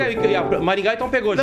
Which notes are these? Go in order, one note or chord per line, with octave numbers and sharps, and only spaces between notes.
C3 F#3 B3 D4 A4
G4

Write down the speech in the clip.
é, e a Maringá então pegou já.